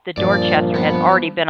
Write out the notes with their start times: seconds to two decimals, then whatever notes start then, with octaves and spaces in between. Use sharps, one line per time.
0.18 G2 A#2 F3 D5
0.75 B3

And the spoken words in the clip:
the Dorchester had already been